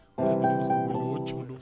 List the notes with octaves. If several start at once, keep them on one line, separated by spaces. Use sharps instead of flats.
C3 E3 G3 A5
G5
G5
G5
A5